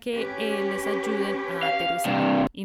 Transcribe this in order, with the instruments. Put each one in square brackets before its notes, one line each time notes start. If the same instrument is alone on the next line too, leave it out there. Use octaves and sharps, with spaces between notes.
[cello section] C#4 G4 B4
[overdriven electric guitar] F5
G2 C3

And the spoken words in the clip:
que eh, les ayuden a aterrizar y